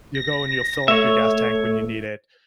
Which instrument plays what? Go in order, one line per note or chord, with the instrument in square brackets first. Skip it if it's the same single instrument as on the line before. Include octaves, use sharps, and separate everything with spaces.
[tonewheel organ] A#6
[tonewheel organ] A3 [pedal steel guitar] C#5 E5